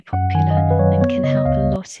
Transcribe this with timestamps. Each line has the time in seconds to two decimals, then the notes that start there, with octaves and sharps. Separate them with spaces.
0.13 F#2 F#5
0.35 D#3 G#5
0.51 D#5
0.57 F#2 F5
0.71 B4
0.79 F#3 C#5
1.01 B3 C#5
1.23 C#3 D#5
1.37 D#5
1.45 C#2 F5